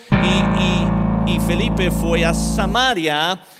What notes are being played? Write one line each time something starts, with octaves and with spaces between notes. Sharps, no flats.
A1 A2 C3 G3